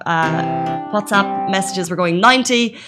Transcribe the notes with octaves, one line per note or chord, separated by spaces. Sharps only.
C3 E3
D4
G3 C4